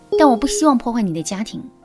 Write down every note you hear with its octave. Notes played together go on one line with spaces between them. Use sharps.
G#4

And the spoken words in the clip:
但我不希望破坏你的家庭。”